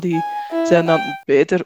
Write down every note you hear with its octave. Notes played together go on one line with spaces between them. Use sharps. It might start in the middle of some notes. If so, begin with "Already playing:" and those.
G#5
E4
G5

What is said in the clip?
die zijn dan beter